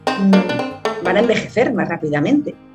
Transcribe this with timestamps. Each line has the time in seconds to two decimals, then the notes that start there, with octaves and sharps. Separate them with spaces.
0.07 C4 D#4
0.33 A#3 D4
0.49 D4
0.59 C4
0.85 A3
1.05 A#3
1.18 C4
1.24 A#3